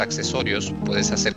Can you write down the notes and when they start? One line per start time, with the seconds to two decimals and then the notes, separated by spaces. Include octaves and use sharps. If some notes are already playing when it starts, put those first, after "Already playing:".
Already playing: A#3
0.08 D#3
0.22 F2
0.37 G1
0.52 G3
0.67 D#2
0.81 D#3 G#3
0.88 A#3
0.96 D#2 G#3
1.11 G3